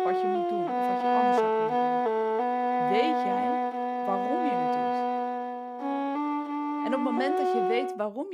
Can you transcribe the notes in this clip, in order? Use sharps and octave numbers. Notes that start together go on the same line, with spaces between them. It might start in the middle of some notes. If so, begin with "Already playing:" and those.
Already playing: F#4
F4
B3
B3
A3
B3
A3
B3
B3
C#4
D4
D4
F#4